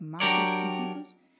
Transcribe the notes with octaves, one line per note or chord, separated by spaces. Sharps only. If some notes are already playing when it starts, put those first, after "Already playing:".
F#3 D4 G4 A#4 C#5 D5